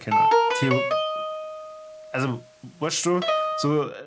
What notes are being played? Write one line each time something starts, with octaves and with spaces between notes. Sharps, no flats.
A4
A#4
B4
C#5
D#5
E5
D#5